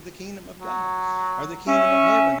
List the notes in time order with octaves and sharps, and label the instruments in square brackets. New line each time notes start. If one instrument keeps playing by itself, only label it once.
[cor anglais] F#3
[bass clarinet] C#4 [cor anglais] E5